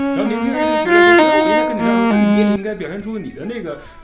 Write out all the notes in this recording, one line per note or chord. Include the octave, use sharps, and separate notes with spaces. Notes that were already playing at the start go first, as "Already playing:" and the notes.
Already playing: C#4
A#3
D#4
F4
D#4
A#3
G#3